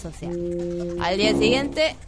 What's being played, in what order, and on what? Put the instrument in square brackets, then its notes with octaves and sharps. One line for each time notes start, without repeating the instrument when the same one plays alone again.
[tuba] F3
[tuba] F1 [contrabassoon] C#2